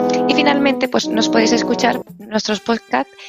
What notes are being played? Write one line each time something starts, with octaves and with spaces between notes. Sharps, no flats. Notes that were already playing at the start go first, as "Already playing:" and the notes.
Already playing: G#2 E3 B3
E2 B2 F#3 D#4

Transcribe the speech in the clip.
Y finalmente, pues nos podéis escuchar nuestros podcasts